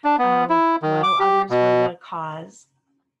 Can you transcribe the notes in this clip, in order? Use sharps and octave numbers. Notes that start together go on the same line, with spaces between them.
D4
B3
E4
D#3
D6
G4
B2